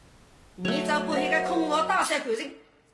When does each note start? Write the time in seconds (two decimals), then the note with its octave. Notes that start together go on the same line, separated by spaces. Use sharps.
0.65 F#3 A3 C#5
1.12 A#4 C5 C#5 E5 F#5 A#5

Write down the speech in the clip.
你找不一个空房大赛规人，